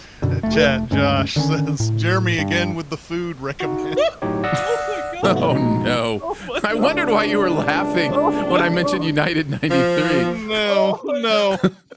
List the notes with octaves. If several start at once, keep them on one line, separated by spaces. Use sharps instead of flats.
F#2 B2 D3
F1 A3
D2 G2 G#3 C#4
D3 D#3 C4 C#4
A2
G2
D#4 F#4
G1 A2 F#3 D#4 G4 C#5
D5 F#5 D#6 E6 F#6 A#6
G#2 C3 F#3 A3 B3
A#1 B2 G#3 D#4 A#5
C#2 C3 D4
F3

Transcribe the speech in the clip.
uh, chat, Josh says Jeremy again with the food recommend. oh my God. Oh no! Oh I wondered why you were laughing Oh when I mentioned God. United 93. No, Oh no,